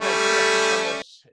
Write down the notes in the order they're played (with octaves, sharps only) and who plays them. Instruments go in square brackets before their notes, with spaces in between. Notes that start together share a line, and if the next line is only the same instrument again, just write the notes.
[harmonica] G3 A3 C#4